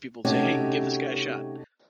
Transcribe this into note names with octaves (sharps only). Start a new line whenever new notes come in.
C3 A3 C#4 D#4 F#4 G4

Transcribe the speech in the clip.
people to say, hey, give this guy a shot.